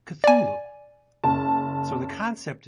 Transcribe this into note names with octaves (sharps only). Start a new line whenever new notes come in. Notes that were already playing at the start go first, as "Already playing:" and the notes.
D5 G#5
F#1 A5